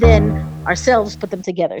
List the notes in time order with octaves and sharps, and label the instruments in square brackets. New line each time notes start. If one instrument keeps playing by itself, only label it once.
[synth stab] D#2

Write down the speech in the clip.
then ourselves put them together.